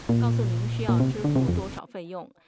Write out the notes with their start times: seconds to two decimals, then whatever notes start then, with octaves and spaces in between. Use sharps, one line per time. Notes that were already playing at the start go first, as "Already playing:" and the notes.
0.09 A#2
0.89 A#2
1.00 C3
1.24 D3
1.36 C3
1.48 F2